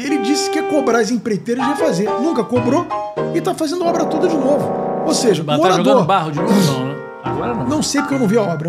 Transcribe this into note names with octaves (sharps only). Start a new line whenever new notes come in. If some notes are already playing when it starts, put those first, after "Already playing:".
G4
G5 G#5 A#5 D6 D#6 G#6
G#4 B4 C#5
G4 D5 G5 A5 D6
B1 B5 D#7
D#5 G#5 C6
D#3 A#3 G4 C5
D#3 F#3 G3 A3 B3
C4 D#4 E4 F#4 B4 C#5
A3 C4 G4 A#4
D#1 B1 F4 G5 A#5 E6
G5 A5 D6 E6 F6
C#3 C7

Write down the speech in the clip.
E ele disse que ia cobrar as empreiteiras e refazer. Nunca cobrou e está fazendo a obra toda de novo. Ou seja, tá jogando morador. barro de novo? Não, né? Agora não. Não sei porque eu não vi a obra.